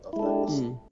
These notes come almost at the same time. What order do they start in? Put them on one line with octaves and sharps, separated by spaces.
E4 G#3 A4 D4 G4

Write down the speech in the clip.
I've noticed. Mm.